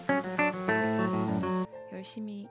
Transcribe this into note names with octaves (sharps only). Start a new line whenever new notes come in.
F#3 C#4
F#3
F#3 D4
F#3
A2 A3
A2
F#3
A2
F#2
F#3